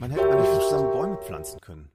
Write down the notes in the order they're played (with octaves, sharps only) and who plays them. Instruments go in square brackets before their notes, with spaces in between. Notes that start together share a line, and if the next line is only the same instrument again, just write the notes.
[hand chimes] F#4 G4 A#4 C#5 E5 G5